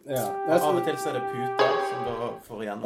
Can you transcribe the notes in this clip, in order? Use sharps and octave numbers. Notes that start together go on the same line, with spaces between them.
G4
G#4 C#5